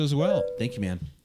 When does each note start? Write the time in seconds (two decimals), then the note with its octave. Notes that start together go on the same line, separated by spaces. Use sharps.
0.20 C#5
0.25 C5
0.30 D5
0.35 B4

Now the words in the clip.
as well. Thank you, man.